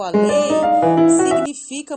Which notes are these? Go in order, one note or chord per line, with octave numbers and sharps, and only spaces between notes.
G#3
D5
D#4
F5
E3
E4
F#4
E5